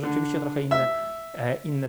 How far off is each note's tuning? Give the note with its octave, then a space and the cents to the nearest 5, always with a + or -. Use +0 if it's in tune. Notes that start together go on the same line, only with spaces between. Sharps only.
D3 +0 D4 +0
E5 +0 E6 +0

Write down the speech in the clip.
rzeczywiście trochę inne, e, inne